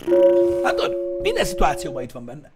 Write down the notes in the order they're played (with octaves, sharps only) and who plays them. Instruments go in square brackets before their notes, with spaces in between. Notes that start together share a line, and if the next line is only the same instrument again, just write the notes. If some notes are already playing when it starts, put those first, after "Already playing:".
[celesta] F4 C#5